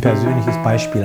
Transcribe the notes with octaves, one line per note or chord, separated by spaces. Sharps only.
C3
E3
E3
D#4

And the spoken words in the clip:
persönliches Beispiel